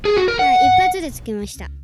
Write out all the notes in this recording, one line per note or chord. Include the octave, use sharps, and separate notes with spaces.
G#4
F#4
A#4
F#5